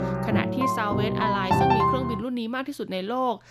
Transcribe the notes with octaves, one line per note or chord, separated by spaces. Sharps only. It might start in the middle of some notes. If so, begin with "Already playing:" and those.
Already playing: C2 C3 F#3
A2 F#3
C6
C2 B2 G3
B5
E2 C3 G3 A5
G5
A5
C6